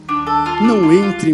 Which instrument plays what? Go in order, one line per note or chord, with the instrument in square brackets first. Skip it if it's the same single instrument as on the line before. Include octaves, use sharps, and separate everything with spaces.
[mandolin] D4
A4
F4
D4
F4
F4